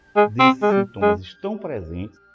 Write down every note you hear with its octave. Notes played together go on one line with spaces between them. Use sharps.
G#3
C4
G#3
G3
G#3